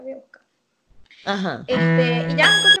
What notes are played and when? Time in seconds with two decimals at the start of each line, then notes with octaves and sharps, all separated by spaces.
1.72 E3
2.42 G#6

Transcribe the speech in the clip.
voy a buscar. Ajá. Este, y ya no encontré